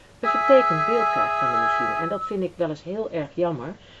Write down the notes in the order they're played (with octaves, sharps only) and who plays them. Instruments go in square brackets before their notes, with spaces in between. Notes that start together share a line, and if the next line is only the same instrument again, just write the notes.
[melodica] G#4 E5 G#5 [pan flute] E6